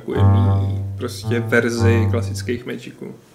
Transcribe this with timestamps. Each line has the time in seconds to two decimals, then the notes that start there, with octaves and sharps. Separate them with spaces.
0.13 G2
1.23 A2
1.78 G2